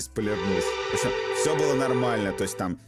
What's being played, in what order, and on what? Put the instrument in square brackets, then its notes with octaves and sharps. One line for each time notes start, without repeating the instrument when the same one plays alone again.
[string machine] G4 A4 B4 A#5 D6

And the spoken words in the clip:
спойлернуть? В общем, все было нормально, то есть там